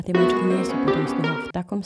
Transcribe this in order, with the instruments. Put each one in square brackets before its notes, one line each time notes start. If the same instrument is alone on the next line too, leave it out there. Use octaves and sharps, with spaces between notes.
[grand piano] A3 B3 [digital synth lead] F#4
[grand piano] G#3 A#3
A#3 C4
B3 C#4
[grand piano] C4 D4 [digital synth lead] G4
[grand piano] B3 C#4
[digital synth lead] A#4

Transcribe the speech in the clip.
tie mačky nie sú potom z toho v takom